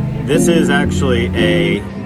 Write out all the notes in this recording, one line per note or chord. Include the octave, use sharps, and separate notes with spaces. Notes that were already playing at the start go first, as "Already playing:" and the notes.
Already playing: C3 D#3 G#3
D3 F#3 A#3 C#4 F4
F2 D3 F#3
E3 G#3 C4 F4